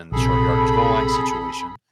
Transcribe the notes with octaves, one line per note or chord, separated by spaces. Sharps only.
A#1 C3 C4 G#4 A4 B5